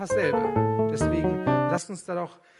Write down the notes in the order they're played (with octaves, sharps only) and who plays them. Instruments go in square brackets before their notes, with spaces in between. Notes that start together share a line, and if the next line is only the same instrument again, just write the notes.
[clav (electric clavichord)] G#2 [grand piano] C5
[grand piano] B4
[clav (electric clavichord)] A#3 [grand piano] A4
[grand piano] G#4
[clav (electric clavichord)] A2 [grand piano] A4
[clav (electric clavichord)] A3
[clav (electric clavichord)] D#2 [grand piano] D#4
[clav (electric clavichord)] F#3
[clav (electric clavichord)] C3 [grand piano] D4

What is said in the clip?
dasselbe. Deswegen lasst uns da doch